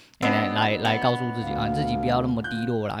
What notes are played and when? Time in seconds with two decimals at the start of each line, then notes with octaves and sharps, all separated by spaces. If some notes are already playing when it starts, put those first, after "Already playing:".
0.22 F#3 B3 C4 D4 D#4 B5
0.85 B3
1.43 D2 F5
2.44 F4 F#6 G6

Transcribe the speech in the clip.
来来来告诉自己啊，自己不要那么低落啦。